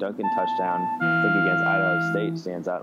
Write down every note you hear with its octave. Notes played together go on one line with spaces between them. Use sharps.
A5
E3 F5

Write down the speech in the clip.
Duncan touchdown, think against Idaho State, stands out